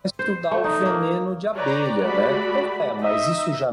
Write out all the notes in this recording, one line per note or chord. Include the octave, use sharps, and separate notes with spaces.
C5
A3
D#4
A#3
B4 C#5 D5 G5 A#5
G#3 A3 F#4 G4 D5 B5
D#4 D#5 E5